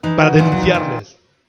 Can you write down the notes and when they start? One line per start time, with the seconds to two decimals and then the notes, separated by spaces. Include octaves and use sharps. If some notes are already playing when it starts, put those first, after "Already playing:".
0.03 E3 D#4
0.22 F#4
0.39 A#2 E3
0.52 F#3 D#4
0.63 E3
0.74 A#2 D#3